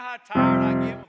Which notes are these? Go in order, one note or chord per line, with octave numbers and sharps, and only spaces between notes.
F2 C3 G3